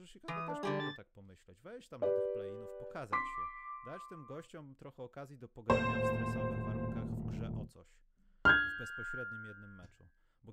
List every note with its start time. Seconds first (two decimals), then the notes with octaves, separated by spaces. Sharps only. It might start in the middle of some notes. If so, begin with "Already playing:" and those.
0.28 E3 D#6
0.48 D4
0.63 D3 G3 G4 G#4
0.80 A6
2.02 G4 B4 D5
3.12 C6 D6 B6
5.70 D#1 A2 A#3 C5
8.45 F6 G6 G#6